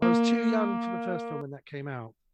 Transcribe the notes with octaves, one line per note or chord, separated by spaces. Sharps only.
A#3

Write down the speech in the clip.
I was too young for the first film when that came out.